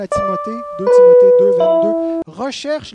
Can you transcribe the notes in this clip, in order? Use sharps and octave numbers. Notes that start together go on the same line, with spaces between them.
D5
B4
E4